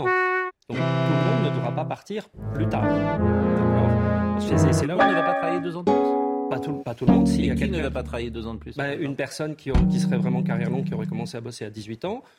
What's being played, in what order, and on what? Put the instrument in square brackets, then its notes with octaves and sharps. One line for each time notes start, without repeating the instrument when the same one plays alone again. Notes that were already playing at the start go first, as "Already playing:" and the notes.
[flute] F#4
[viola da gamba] C3 E3
[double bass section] G#1 A2
[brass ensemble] E3 D4
[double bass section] F2 A#2 [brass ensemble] G#3
[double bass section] F#2 D#3 E3
[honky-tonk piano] C#4 D#5 G5 D6 G#6 A6
[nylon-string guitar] B3 C#4 G#4
[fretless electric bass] D2 F#3 A#3 C#4
[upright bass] D#3 F#3